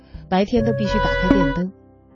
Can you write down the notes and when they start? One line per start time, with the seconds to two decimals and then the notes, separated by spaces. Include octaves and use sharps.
0.14 D#3
0.56 G2 C3 C#5
0.88 E1 C3 B4 B5
1.30 C#4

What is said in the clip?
白天都必须打开电灯。